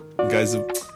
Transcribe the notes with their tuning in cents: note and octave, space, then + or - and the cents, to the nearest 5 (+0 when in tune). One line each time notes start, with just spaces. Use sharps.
F#4 -40 D5 +0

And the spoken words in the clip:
应该是